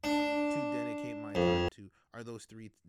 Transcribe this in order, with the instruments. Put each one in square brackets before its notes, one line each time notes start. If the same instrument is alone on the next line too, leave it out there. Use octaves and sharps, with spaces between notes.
[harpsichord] D4
F2